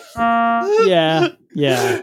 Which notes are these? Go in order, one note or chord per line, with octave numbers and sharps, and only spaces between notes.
A#3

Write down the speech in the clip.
yeah, yeah.